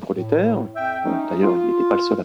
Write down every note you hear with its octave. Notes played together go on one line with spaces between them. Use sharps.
A2
F2 E5 G5
C#4 D#4
F4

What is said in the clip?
prolétaires. D'ailleurs, il n'était pas le seul à